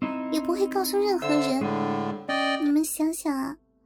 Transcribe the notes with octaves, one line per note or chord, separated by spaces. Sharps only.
C4 D#4 E4
D3 C5 E5 E6
A2 D3 G#3 D4 G#4
C#4 D5 D#5 G5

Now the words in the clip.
也不会告诉任何人。你们想想啊，